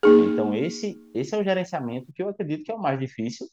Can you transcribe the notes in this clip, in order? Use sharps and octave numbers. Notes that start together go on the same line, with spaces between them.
A#3 D#4 G#4